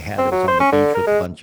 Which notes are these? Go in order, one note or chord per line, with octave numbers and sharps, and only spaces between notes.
C4
F#3
C5
C#4
D3
A#4
G#3